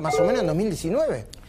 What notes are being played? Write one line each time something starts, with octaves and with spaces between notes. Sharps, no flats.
F#5
A4
C5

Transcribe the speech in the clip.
más o menos en 2019?